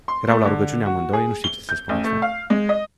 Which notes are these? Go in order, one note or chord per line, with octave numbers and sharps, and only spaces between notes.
C6
A3
D3
F#4
G#4
G7
G6
A1
A3
F5
G#3
D#5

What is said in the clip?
erau la rugăciune amândoi, nu știu ce să spun asta,